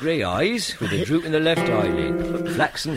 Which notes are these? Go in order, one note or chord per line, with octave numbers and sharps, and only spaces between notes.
E3 F3 G3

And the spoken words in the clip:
grey eyes with a droop in the left eyelid, flaxen